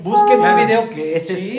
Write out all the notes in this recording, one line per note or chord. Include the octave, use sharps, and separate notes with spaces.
G#4